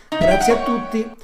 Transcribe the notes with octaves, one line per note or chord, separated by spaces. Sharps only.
D#4
E5
G5
F#5
C#5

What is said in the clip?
Grazie a tutti.